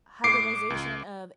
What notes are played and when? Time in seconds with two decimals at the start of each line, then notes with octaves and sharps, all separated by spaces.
0.24 A2 D6 C7 D7
0.70 C#2